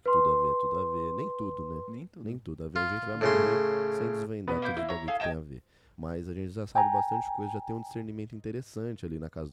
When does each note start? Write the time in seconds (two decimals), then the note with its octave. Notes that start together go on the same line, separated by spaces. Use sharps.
0.06 B4 C6
2.76 F4
3.21 A2 C#3 C6
4.47 B2 B3 B4
4.62 A#3 E4 G6
4.77 A#3 E4
4.89 C#5 A#5
5.08 G#4 A4 F5
5.20 D#5 G5 A5 G#6 E7
6.75 G5 G#5 A#5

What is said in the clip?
que tudo a ver é tudo a ver. Nem tudo, né? Nem tudo. Nem tudo a ver. A gente Só vai morrer sem desvendar todos os bagulho que tem a ver. Mas a gente já sabe bastante coisa, já tem um discernimento interessante ali na casa